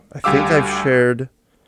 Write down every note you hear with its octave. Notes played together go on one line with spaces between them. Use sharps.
D2 G3 G4 F5 D6 E6